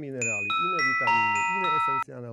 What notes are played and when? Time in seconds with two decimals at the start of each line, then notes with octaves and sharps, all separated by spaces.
0.22 D#7
0.50 E6
0.79 B6
1.07 A#5
1.35 D#7
1.64 E6